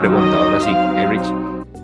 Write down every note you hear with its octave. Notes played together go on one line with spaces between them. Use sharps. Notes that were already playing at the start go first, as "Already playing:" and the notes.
Already playing: D#3 F#3 C#4
D#5
F#3 C4 D#4 F5